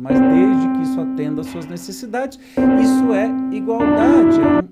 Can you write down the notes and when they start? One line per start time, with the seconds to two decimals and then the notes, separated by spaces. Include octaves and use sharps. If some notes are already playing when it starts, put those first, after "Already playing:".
0.10 C4
2.57 C4
3.80 D4
4.01 E4
4.43 D4